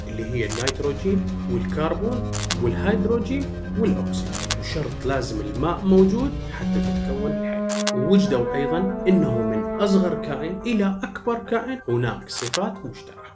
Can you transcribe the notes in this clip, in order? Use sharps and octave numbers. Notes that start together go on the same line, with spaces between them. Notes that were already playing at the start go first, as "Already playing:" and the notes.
Already playing: G#2
G#2
F#2
F#2
G#2
F2
F2
F#2
G#2
C#3
D3
F#3
G#3
B3
A3
G#3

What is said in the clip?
اللي هي النيتروجين والكربون والهيدروجين والأكسجين. وشرط لازم الماء موجود حتى تتكون الحياة. ووجدوا أيضا أنه من أصغر كائن إلى أكبر كائن هناك صفات مشتركة.